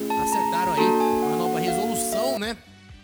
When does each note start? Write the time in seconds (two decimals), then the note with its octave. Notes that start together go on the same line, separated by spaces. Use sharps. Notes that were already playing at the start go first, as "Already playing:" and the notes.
Already playing: A3 C#4 F4 G#4
0.10 A5
0.32 A#5
0.55 A#5
0.77 A#3 D4 F#4 A4 A5
1.00 G#5
1.22 F#5
1.45 F#5
1.68 F5
2.13 E5